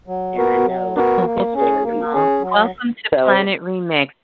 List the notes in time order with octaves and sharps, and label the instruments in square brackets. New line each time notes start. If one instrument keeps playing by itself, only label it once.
[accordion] F#3
B3 F#4 A#4
F#3
B3 F#4 A#4
A#3
C#4 G#4
A#3
C#4 G#4
F#3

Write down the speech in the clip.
and I know Oh, well, it's for a reason. Welcome to So- Planet Remix.